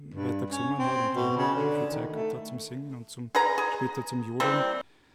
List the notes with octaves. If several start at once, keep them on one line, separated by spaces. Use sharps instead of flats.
G2
C#4
C4
B2
C#3
D3
D#3
A3
G#4 B4 A#5
G#4
E3 G3 A#3 C4